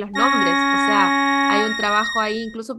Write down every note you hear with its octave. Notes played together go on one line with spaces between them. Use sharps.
C#4 A#6